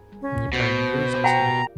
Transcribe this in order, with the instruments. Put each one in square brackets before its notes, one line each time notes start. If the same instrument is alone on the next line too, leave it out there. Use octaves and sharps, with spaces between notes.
[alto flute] C#4
[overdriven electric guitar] B2 [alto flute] C5
[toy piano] F#5 G5 [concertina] A#5